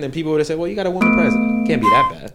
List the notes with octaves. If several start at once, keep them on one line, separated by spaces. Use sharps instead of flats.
A3 B3 D7
C6